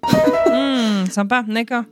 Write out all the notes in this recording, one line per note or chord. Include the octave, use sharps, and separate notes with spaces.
A#5
D#5
B4
E5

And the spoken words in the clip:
Hmm, sympa, d'accord.